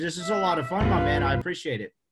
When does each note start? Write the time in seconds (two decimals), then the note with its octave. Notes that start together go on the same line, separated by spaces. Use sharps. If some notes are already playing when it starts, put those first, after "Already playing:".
0.21 E5
0.80 C2 G2 B3 F4 B4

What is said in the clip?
This is a lot of fun, my man. I appreciate it.